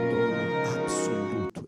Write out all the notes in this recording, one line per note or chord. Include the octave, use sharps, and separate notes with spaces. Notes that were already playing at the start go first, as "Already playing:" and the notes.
Already playing: B2 F#3 A#3 C#4 F4 A#4
C#3 F3 G#3 D#4
F#4